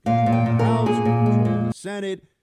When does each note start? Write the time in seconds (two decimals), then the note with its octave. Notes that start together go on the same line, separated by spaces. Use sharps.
0.06 A#2 F5
0.26 A#2
0.32 G5
0.46 A#2
0.59 A#4
0.66 A#2
0.86 A#2 G#4
1.05 A#2
1.26 G#3
1.45 A#2